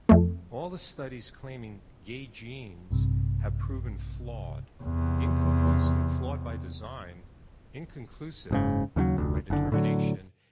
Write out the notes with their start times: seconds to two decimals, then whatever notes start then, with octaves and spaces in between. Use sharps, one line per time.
0.09 F2 A3
2.91 A#1 G2 C3
4.83 E2 C3
8.51 F#1 G#2 C#3
8.96 D#2 C#3 E3 F#3
9.17 F1 D2
9.50 F#1 D3
9.72 A2 D3 F#3